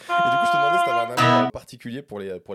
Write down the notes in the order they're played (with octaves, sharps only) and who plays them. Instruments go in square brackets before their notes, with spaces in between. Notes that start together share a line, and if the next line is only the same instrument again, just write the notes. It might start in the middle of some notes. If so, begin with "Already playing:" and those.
[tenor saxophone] F4
[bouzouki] B2 B3 [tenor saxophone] E4